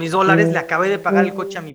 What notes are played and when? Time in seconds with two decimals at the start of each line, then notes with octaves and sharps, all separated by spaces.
0.27 E3
1.10 G3